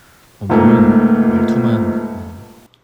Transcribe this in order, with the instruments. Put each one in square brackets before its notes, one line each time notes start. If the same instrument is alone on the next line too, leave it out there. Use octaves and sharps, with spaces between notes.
[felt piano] C#2 G#2 A3 A#3